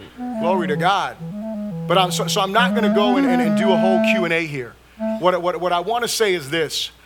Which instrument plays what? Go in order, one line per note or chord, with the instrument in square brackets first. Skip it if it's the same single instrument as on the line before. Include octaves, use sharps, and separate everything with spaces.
[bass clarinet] B3
A3
G#3
F#3
E3
E3
G#3
A3
G#3
E3
F#3
G#3
G#3
A3
B3
C#4
B3
G#3
A3
A3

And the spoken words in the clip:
Glory to God. But I'm, so, so I'm not going to go and, and, and do a whole Q&A here. What, what, what I want to say is this.